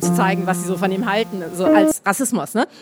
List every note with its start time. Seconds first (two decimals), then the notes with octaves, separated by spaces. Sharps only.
0.02 F3
1.66 D#4